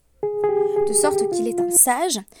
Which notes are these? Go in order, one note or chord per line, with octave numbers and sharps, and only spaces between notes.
G#4
G#4
G4
G#4
G4
F4
F4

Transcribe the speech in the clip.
de sorte qu'il est un sage